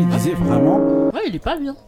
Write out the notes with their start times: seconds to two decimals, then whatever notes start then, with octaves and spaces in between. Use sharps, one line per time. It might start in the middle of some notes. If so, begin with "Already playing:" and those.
Already playing: F3
0.42 D#3 G#3 C#4 E4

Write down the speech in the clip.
Il disait vraiment. Ouais, il est pas bien.